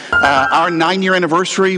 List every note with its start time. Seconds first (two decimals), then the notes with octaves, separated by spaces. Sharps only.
0.13 F6
0.25 G6
0.36 E6